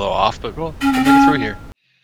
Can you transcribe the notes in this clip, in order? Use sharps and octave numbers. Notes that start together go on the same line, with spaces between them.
C#4
C4
C#4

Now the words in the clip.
little off, but we'll we'll make it through here.